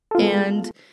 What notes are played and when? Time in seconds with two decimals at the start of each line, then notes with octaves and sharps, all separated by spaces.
0.11 A4
0.15 F4
0.18 B3
0.22 G#3